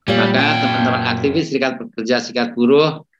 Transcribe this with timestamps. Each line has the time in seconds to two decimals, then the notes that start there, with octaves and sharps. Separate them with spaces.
0.08 A#2 G3 C#5 F5
0.36 F#2 G5